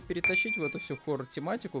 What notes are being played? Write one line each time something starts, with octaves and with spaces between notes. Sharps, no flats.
D7